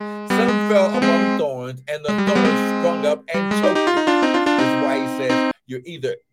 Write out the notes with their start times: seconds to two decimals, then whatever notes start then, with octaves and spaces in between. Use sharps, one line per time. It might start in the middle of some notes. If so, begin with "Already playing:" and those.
Already playing: G#3
0.30 G3 B3
0.48 G#3
0.94 B3
1.02 G#3 C4
2.08 G#3
2.18 G3
2.27 G#3
2.35 G3 B3
2.45 G#3 C4
3.34 G3
3.51 G#3
3.63 D#4 G4
3.75 D#4 G4
3.87 F4
3.97 D#4
4.07 D4 F4
4.22 C4 D#4
4.34 D4 F4
4.46 D4 F4
4.58 C4 D#4
5.29 C4 D#4